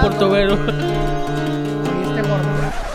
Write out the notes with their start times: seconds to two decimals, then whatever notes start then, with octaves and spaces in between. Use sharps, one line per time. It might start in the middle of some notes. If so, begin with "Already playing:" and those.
Already playing: D3 F4
0.11 G#3
0.30 G#3
0.49 D3
0.70 D3
0.82 F4
0.88 G#3
0.94 D#4
1.07 G#3 D4
1.27 D3
1.37 D#4
1.46 D3 D4
1.65 G#3
1.85 G#3 C4
2.04 D3
2.24 D3 D4
2.43 G#3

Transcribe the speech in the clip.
Portobelo. Oye, este gordo,